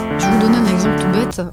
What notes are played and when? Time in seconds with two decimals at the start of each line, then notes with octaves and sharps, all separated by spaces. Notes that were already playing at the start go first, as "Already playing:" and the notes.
Already playing: F2 A3
0.11 D3
0.23 G5
0.29 F#3
0.48 F2
0.66 A3
0.85 D3
1.04 F#3